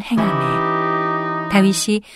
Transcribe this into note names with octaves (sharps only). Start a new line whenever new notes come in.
E3 C#4 D#4 E4 G4